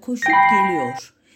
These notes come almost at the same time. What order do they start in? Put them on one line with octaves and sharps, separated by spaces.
A#6 G5 C7 B5